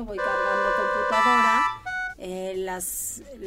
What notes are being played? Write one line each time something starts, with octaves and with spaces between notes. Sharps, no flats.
B4 C5 D5
A5 B5 D6 E6
F#5